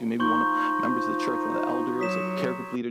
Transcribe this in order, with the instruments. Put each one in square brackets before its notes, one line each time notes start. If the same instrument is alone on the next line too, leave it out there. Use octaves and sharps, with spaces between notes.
[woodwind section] F3 D#4 [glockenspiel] C6 C#6 G6
[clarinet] F#3 [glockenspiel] D#6 B6 E7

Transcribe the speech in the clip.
you. Maybe one of members of the church, one of the elders, a care group leader,